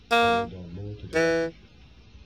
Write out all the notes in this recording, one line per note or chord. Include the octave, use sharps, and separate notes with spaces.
A#3
E3